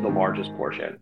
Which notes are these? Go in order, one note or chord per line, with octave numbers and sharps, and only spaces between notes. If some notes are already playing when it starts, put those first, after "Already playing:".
Already playing: G#2 A#4
D#3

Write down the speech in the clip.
the largest portion.